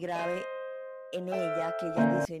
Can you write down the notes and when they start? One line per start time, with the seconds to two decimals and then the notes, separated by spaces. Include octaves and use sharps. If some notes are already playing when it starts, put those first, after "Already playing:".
0.15 C5 D#5
1.31 A4 E5 G5 E6 F6
1.96 A#2 D3 A#3 C4 C#4 G6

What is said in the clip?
grave en ella que ella dice,